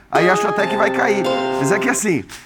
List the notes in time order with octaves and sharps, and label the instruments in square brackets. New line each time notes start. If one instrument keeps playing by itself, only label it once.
[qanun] G#4 D#5 G#5
[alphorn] C3 [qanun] A5
[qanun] C5 F5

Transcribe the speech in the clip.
Aí acho até que vai cair. Mas é que assim,